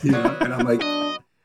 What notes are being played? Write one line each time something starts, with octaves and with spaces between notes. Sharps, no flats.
F#3 B3 F#4 D5
D4 D#5